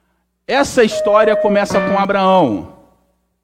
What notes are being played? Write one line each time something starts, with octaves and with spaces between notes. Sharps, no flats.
D#5
F#3 D5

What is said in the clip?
essa história começa com Abraão.